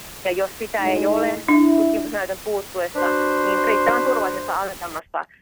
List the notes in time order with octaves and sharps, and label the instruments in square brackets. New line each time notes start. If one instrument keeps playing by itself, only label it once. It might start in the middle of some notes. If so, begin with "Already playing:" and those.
[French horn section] A2 G#3 D#4
[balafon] D4 [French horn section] E4
[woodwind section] D4 F#4 B4 C5